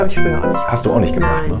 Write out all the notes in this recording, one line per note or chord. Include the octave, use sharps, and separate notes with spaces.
D#2 F4 G6 C#7
F3 G#3 C4 B4 D#5
D5 F5 B5 C6 E6
B3 C5
A5 C6 D6 F6 A#6